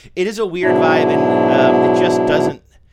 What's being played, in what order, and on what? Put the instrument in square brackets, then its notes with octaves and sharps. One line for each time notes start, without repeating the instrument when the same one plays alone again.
[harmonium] G#2 B2 F#3 D4 E4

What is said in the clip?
It is a weird vibe, and um, it just doesn't